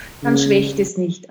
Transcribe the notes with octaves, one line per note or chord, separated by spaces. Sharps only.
C#3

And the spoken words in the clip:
dann schwächt es nicht.